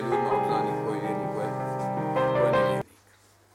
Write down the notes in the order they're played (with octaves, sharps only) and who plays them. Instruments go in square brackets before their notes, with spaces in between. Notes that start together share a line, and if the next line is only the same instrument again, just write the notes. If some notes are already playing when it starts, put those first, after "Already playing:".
Already playing: [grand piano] C3
[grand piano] C3 [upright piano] G#4
[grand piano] G3 [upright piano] G#4
[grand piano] D#3 [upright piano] G#4
[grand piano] C3
C3
G3
D#3
C3
C3
G3
D#3
[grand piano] C3 [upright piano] C5
[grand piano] C3 [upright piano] D5
[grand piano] G3 [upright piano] C5